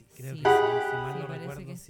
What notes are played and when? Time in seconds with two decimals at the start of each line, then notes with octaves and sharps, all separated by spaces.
0.45 G4 G#4 F#5 B5